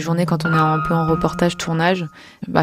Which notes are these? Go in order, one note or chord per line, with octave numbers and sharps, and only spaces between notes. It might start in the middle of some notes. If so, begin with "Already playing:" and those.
Already playing: D#3
F6
D#6
F3